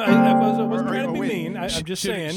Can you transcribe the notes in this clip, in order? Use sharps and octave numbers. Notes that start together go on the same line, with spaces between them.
D3 G3 A#3 C4